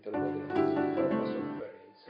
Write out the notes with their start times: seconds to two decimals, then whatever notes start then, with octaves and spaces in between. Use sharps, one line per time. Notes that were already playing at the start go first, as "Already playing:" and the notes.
0.14 G2 D3 D4 F#4
0.50 F#4
0.55 G2 D3 E4 G4
0.76 D4 F#4
0.97 G2 D3 C4 E4
1.11 A3 C4
1.39 D3